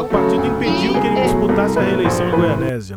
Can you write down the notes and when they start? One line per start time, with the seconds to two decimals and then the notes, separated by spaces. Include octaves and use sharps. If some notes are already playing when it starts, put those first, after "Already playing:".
Already playing: A4
0.10 C#3 F#3 A3
0.38 D2
0.66 C#3 F#3 A3
0.94 C2 G#4
1.22 B2 F#3 A3
1.49 C2 A4
1.76 B2 F#3 A3 B4
2.05 A#1 C5
2.33 A2 E3 B4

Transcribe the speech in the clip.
o partido impediu e, que ele é, disputasse a reeleição em Goianésia,